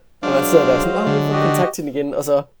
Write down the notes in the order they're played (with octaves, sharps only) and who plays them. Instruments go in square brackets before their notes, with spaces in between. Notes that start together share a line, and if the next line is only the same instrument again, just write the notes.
[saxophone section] F#3 G#3 [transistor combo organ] D4 [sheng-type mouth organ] C5 F5
[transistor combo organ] D3
[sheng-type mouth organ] F#4 G4 D#5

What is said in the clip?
Og man sidder der sådan, åh, vi har fået kontakt til den igen, og så,